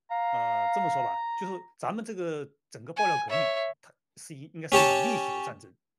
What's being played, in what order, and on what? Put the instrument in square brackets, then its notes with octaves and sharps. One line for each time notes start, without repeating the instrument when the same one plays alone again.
[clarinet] F5 [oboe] A#5
[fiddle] G#5
C#5 E5
[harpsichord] C#4 G4 C#5 A5